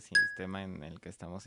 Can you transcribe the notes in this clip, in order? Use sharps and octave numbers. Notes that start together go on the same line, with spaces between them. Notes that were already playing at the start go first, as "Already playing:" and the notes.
G#6